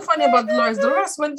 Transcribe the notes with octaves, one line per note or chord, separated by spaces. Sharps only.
F5
D#5
C#5